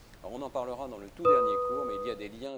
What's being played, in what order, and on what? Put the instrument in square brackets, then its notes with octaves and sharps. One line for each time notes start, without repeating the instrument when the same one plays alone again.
[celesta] B4 D#6